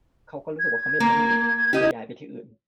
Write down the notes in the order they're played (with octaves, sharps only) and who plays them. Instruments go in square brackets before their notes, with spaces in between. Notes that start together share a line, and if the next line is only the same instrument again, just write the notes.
[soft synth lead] G#6
[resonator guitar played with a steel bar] A#3
[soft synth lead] E4 [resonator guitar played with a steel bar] G4 D#5